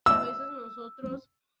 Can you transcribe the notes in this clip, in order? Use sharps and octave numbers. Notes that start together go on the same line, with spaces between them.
E6